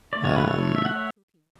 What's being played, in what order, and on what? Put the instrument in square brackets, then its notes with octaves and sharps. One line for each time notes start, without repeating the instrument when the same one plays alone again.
[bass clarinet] A3 [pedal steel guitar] D5
[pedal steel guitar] C#5
B4
A4 C#5
E5
F#5
C#5 E5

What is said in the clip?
嗯、